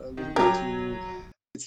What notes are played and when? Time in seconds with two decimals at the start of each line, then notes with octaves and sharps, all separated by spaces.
0.17 D#3
0.36 F#3 G4 A#4 G#6